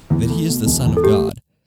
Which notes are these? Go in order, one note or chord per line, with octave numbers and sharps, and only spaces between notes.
E2
A3
B2
E1
E2
A4
A3 G4